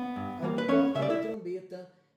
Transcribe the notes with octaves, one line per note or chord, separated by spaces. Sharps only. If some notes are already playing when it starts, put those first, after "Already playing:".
Already playing: B3
G2
E3 G3 A#3
B4
E2 C#4 C#5
C#3 G3 D5 E5
E4 E5